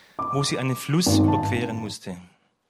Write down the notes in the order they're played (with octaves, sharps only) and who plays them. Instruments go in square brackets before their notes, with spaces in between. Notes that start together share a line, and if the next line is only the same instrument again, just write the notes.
[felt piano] D6
G#1
A5